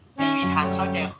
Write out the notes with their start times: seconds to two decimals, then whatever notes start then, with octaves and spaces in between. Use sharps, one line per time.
0.19 D#3 C#4 E5
0.42 F#2 D3 F#3
0.62 G3 A3 C#4